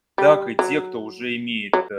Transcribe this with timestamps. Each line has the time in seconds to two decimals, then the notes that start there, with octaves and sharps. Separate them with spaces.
0.18 G3
0.59 F#3
1.73 F#3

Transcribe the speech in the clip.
так и те, кто уже имеет